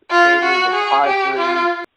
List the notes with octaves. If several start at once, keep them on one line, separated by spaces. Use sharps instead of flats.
F4
F#4
G#4
G4
F4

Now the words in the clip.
San Diego Padres,